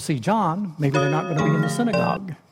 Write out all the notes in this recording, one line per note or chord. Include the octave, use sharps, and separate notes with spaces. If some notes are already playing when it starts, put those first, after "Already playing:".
F#4 C#5 F5 D#6
D3 F3 A3 G#4 F6
F5
F3 D5 C6